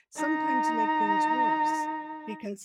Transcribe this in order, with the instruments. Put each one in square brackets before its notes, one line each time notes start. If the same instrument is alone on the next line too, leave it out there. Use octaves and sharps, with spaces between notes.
[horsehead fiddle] D#4 A#5